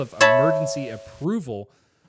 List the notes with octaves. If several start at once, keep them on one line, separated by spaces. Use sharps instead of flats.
C#5 E5 A5 B5